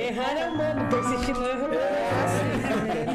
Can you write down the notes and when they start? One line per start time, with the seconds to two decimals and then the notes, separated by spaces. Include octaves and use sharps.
0.22 A#5
0.41 G#6
0.54 A#1
0.77 A#1
0.93 D6
1.05 B3
1.33 D#6
1.65 D#4
1.82 G5
2.10 A1
2.64 C#2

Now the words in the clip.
Errar é humano, persistir no erro é burro.